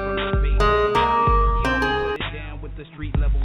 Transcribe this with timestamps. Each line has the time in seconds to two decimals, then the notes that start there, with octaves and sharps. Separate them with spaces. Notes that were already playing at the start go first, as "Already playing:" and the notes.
Already playing: G3
0.60 G#3
0.95 A#3
1.65 C4
1.82 G#4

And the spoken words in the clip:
From the bay to the valley, he always put it down with the street level